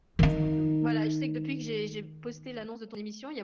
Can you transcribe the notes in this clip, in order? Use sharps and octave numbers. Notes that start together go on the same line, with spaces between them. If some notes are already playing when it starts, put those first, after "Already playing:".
D#3 D#4